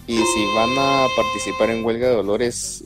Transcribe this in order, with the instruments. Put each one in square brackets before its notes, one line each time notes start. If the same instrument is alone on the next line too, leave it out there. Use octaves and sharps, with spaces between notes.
[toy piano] E4 F4 A#5 [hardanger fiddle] C5 [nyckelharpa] C6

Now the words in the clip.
y si van a participar en huelga de dolores